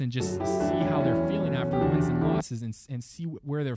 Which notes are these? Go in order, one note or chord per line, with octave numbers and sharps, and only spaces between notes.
F#2 F#4 A4
E4 G4
E3 A3 D4 F#4
C#4 E4
E2 C#4
B2 F#3
G4
E2 D4 F#4
D3 A3 E4 G4